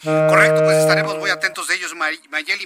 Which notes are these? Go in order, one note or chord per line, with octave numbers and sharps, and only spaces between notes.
D#3